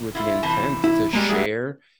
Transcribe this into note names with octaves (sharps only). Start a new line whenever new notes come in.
E4 F4
C3 E3 A5
E4
G3 G#3 A#3
F#3 A3 G#4